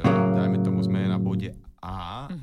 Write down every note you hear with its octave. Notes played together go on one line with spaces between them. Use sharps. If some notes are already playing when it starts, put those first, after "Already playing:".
A2 C#3 F#3 A#3